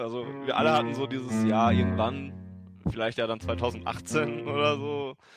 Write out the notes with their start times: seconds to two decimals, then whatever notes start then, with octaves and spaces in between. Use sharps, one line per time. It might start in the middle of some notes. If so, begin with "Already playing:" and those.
0.22 C#3
0.58 A#2
1.28 A2
1.64 F#2
3.40 F2
4.11 A#2
4.46 A2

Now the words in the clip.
Also wir alle hatten so dieses Jahr irgendwann, vielleicht ja dann 2018 oder so,